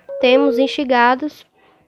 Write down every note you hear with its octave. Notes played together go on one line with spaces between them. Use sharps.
C#5
C5
A#4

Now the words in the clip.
temos instigados